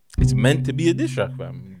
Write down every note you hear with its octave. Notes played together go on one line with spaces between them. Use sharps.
C3 B3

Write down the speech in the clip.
it's meant to be a diss track, fam.